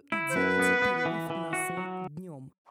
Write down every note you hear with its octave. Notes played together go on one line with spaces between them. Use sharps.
E4
C5
F#2 B4
B3
B3
E3
E3
F#4
F#3